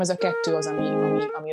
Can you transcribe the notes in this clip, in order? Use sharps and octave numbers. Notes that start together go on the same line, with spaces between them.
A#4
G#4
D#3 G#3 C4
A#4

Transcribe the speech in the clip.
ez a kettő az, ami, ami, ami